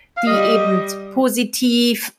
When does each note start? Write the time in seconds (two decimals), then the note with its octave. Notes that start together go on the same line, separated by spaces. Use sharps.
0.17 F5
0.26 G3 D#5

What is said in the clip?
die eben positiv